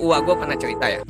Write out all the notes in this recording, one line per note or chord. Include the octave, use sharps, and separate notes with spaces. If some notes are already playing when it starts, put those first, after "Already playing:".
E2 A4
A4
E2 G#4
A4
C5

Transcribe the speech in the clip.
uak gua pernah cerita ya.